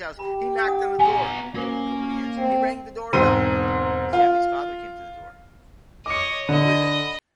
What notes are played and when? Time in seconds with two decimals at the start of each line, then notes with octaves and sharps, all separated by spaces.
0.19 G4 B5
0.65 D4 F#5 D#6
0.99 B3 G#5 A#5
1.54 A#3 C#4 F#4 A#4 C5
2.38 C4
3.13 E1 G#2 C4 C5 D#7
4.13 F4
6.06 C#5 D#5 D6 C#7
6.49 D3 D#5 B5